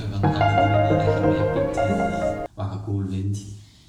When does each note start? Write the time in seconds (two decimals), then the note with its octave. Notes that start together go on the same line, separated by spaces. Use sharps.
0.23 D#2 G#5
0.41 F5
0.57 C#4 F5
0.74 D#5
0.90 D#3 C5
1.07 A#4
1.23 D#2 C5
1.40 C5
1.56 C#4 C#5
1.77 F5
1.89 G#3
2.00 F5
2.22 D#5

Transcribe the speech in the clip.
van al die dingen die dat je meepikt en eh, wat je cool vindt.